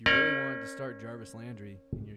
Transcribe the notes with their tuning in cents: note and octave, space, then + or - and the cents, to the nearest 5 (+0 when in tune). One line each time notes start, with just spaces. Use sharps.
C#4 -30 A#4 +0 D5 +35